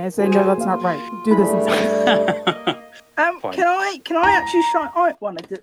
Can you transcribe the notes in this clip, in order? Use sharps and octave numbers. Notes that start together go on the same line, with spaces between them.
F#4 G#4 C5 G#5
A#3 F4 F5
G2 G3 A3 E4 G#4 B5
A#3 D#5
A#5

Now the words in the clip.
I say, no, that's not right. Do this instead. Um, Fine. can I can I actually shout out one of the?